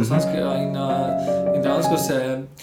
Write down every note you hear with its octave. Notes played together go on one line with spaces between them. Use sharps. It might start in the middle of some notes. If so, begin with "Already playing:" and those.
F#2 C#3 F#3 D#5
E5
F#2 C#3 F#3 F5
E5
D5
D5
F#2 C#3 F#3 D#5
G#5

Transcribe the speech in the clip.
bosanskega. In, uh, in dejansko se